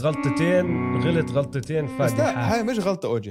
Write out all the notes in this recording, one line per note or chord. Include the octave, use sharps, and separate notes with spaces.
C#4 D4
F#2 B2
C4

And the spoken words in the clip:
غلطتين غلط غلطتين بس فادحات لا هاي مش غلطة أوجي.